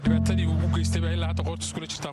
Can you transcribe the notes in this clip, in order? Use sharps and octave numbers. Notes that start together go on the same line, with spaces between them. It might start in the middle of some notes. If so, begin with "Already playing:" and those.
F2 C3 A3